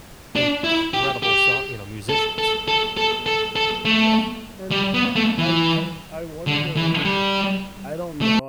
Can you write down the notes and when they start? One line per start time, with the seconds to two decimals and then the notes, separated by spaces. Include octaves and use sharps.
0.36 D4
0.64 E4
0.94 G4
1.23 G4
2.09 A4
2.38 A4
2.68 A4
2.97 A4
3.26 A4
3.56 A4
3.85 A3
4.71 G3
4.94 B3
5.16 A3
5.38 E3
6.47 D3
6.76 E3
7.05 G3
8.22 A3